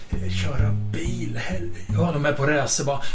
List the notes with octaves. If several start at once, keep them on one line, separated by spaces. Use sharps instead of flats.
F#2
G#2
A#2
F#2
G#2